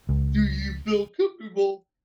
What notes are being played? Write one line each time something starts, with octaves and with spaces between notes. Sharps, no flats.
C#2